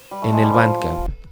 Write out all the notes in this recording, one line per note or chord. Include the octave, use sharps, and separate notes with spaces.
G3
A3
G#3
G3
F3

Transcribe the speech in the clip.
en el Bandcamp.